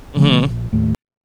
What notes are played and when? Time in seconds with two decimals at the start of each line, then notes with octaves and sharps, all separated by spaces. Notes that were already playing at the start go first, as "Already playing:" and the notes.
0.17 D3 F3 A3
0.44 A#1
0.73 D#2 A2 A3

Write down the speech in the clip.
Mm-hmm.